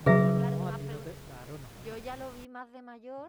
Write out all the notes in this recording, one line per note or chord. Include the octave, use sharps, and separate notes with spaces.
C#3 F#3 G#4 B4 E5